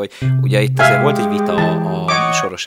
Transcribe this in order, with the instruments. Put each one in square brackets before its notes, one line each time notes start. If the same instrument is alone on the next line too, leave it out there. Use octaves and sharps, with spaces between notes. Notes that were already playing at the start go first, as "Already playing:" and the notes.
[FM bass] C3
[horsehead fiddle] G#3 G4 [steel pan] E5 F5 G#5
[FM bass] E3 [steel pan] A5
[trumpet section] C#5 D#5 F#5 [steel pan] D6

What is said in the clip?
hogy ugye itt azért volt egy vita a, a soros